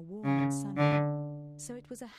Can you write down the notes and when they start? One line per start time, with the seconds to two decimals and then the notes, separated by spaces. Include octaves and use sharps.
0.24 C#3
0.77 D3